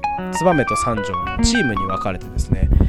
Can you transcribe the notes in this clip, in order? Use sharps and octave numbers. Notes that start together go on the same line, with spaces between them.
G#5
F#3
A#5
G5
D6
B4
C#6
F#4
A#3
G5
C#6
D#6